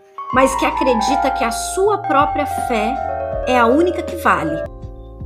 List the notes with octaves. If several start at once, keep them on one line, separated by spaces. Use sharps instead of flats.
C#6
C6
A#5
B5
B5
A5
G#5
G5
F5
G5
G5
G5
F#5
F5
F#5
G5
F5
E5
C#5
C#5
D#5
D5
D5
D#5
C#5
D5
E5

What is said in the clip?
mas que acredita que a sua própria fé é a única que vale.